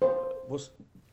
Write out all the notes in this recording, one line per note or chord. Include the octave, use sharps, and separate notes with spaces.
C5